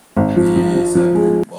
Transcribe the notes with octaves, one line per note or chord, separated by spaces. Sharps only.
G#1
F3
F3
F3
F3
G#3